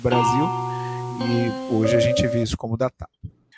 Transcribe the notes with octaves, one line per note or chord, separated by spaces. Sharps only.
B2 F4 F#5 A5 A#5 D6
C4
C#5 D5 D#6